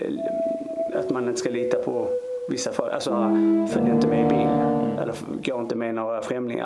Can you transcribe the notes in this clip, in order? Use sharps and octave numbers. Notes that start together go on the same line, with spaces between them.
E5
F#4
B4
G#3 E4
D#2 B2 D3 A#3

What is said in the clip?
att man inte ska lita på vissa för, alltså här, följ inte med i bil. Mm. Eller gå inte med några främlingar.